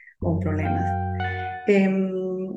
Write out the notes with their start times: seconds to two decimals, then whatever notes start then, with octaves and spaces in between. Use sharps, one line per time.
0.22 F#2
0.63 F5 G5
1.20 F#5 A6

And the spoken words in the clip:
con problemas. Eh,